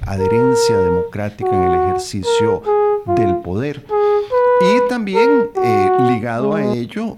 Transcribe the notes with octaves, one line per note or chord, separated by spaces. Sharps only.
A#4
F#4
A#4
G#4
F4
G#4
B4
A#4
F#4
G#3